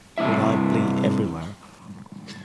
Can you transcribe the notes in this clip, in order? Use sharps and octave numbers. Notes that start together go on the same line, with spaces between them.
G2 C3 G3 E4 E5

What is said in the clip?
reliably everywhere.